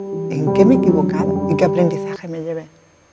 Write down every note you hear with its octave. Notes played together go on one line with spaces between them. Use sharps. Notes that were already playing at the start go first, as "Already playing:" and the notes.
Already playing: G3
E3
C3
F2 G3
F#3
F2
G3
E3 F#3
D3
F#2 G3
D3 G3